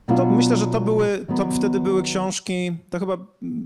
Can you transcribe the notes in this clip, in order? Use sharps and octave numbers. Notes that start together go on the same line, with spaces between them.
B2 F#3 B3 D4 F4
D#3 F#3 B3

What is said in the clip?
myślę, że to były, to wtedy były książki, to chyba